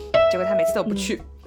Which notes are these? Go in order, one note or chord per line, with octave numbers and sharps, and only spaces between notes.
E5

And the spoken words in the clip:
结果他每次都不去，